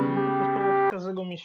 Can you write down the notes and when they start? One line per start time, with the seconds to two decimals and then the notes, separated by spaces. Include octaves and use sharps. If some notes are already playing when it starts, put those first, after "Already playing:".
Already playing: C#3 G3 B3
0.17 G4
0.59 G4